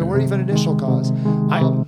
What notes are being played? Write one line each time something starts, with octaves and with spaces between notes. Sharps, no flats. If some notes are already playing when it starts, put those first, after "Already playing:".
Already playing: C3 D#3 G#3
C3
D#3 G#3
C3
D#3 G#3
C3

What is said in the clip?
or even initial cause. Um,